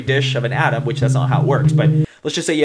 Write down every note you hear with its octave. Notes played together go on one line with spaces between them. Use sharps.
C3
D3
C3
D#3
D3
D#3
D#3